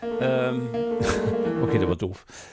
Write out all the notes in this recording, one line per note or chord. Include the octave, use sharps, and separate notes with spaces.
A#3
A3
A#3
A#3
A3
G3
G#3
A3
A#3
E3
D#3
D3